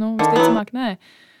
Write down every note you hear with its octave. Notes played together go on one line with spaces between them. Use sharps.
D3 D#3
E3 F#3 B3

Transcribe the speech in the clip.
Nu, visticamāk, nē.